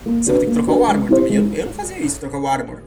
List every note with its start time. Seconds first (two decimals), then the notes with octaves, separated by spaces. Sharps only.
0.06 A#3
0.27 D4 F#4 B4
0.47 A#3
0.67 D4 F#4 B4
0.88 G#3
1.09 C4 E4 G4 C5
1.30 G#3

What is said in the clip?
você vai ter que trocar o armor também. Eu, não- eu não fazia isso, trocar o armor.